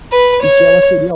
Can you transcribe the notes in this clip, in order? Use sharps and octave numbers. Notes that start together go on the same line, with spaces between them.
B4
C#5